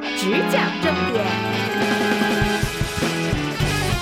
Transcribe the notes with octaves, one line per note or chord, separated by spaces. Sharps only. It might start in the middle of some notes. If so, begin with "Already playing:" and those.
F3 G#3
F2 F#3 D#6
A2 G3
G#3 G4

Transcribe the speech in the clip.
只讲重点。